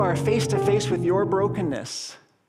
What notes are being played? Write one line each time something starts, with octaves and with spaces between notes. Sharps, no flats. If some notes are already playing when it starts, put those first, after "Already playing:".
Already playing: F#1 E2 C3 A#4
F#1
A4
C3
G4
B1 G#4
F3
A2
B1